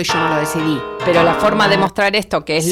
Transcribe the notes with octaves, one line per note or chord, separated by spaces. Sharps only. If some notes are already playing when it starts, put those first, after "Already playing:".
A3 B3 D#4 G4 A4 A#4
G#3 D#5
C3 A3 A#3 C5
G#3 A#3 C4 D4 F#4 G4
E3 C#4
D#3 E3 B3 A4 C#5